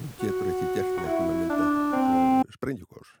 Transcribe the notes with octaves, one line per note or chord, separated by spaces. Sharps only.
F#4
F#4
E4
D4
C4